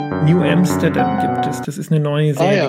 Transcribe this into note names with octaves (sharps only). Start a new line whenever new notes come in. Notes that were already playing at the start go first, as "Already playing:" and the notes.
Already playing: D3 G5
F#2
D3
F#2
C4 F#5
F#5
B2
F#5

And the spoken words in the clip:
New Amsterdam gibt es. Das ist eine neue ah, Serie, ah, ja.